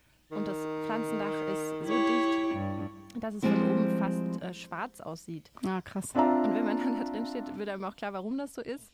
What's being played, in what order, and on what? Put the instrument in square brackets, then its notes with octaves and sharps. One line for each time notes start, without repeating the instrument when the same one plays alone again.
[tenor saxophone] D#3
[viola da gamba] E4 G4 C#5
G2
[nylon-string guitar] F3 G3 G#3 C4 E4
[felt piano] C4 D4 F4 D5 E5 A#5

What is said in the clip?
Und das Pflanzendach ist so dicht, dass es von oben fast äh, schwarz aussieht. Ah, krass. Und wenn man dann da drin steht, wird einem auch klar, warum das so ist,